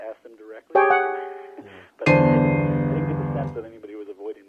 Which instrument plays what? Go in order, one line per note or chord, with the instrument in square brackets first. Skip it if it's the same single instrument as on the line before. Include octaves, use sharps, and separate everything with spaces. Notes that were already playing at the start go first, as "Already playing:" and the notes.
[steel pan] G4 G#4 C#5 G5
F#5
[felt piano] G1 E2 D4 C5 C7 D#7